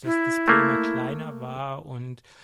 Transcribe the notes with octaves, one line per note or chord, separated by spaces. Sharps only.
E4
A3 A#3